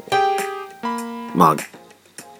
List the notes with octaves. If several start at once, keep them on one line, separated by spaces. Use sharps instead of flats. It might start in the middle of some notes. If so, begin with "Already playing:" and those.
G4 G#4 G5
A#3 B5